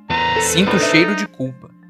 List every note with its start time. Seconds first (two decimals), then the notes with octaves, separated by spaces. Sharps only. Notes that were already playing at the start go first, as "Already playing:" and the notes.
0.10 E2 B4 C5 A#5
0.36 A4
0.66 E2 C3 D#4 B5
0.80 D4 E5